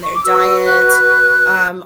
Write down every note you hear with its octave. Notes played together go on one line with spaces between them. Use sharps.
C#6
D6
F#4 B4 E6
F#6